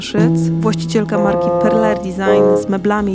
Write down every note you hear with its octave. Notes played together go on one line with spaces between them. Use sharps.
E3
F3
G#2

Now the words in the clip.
Szyc, właścicielka marki Perler Design z meblami